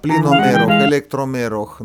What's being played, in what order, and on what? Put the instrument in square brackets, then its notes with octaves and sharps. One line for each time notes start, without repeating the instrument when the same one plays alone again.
[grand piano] E3 [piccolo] A#5
[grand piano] C#3 [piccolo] F5
[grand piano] G#3 [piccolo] F#5
[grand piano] E3 [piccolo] G5
[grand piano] G#3 [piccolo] F5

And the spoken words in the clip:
plynomeroch, elektromeroch,